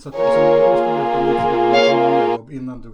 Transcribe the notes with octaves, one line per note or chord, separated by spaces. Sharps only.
A#3 F4 G#4 A#4 C#5
C#5 F5